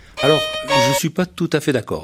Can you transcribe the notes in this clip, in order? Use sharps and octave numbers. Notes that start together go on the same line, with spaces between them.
D#5
C#5 A#5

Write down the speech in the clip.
Alors, je suis pas tout à fait d'accord.